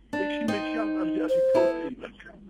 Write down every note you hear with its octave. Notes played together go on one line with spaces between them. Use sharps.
D4
D#4 C5 G5
C5
B3 E4 A4